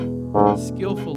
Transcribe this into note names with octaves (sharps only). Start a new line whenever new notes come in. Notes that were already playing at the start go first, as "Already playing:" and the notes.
Already playing: E2 B2 G#3
E2 G#2 B2 A3 D4
C3 G#3 B3